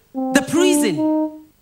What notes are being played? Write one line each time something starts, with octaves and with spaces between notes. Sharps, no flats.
C4
D4
D#4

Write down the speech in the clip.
the prison